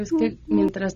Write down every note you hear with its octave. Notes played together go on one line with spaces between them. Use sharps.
E4
D#4
D#4